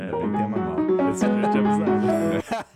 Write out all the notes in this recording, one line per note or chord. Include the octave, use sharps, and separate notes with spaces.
A#4
G#2
G#4
F#3 F#4
D#4
F#3
C#4
G#3 B3
G#4
G#2
G#4
G#2 F#4
F#4
E4
E3